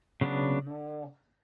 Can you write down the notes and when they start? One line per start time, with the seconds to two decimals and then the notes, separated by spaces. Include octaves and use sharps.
0.21 C#3 F#3 B3 D4